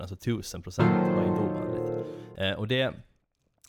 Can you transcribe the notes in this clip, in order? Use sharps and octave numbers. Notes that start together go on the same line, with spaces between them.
A#2 D#3 F#3 F4 A4 C5